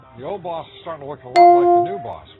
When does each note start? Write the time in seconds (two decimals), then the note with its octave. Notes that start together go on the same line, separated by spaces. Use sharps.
1.36 F4 F5